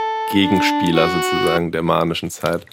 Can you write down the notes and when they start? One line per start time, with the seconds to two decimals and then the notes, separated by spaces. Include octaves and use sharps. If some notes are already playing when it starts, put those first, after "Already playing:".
Already playing: A4
0.41 D4
0.95 F#4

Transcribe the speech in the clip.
Gegenspieler sozusagen der manischen Zeit.